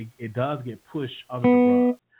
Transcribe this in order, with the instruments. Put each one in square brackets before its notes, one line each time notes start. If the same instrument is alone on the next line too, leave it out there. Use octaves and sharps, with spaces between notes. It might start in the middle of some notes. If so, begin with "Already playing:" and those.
[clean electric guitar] B3